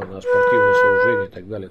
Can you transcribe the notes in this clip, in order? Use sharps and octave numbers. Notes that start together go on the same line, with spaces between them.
B4